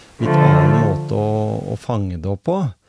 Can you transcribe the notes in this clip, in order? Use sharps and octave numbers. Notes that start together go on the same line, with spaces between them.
D3 F3 A3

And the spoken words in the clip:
litt annen måte å, å fange det opp på.